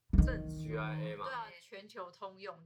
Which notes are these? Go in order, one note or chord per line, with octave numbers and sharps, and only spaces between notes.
E3
D#3